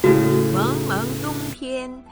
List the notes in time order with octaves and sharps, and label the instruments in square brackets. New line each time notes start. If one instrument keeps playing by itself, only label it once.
[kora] A2 C#3 [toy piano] F#4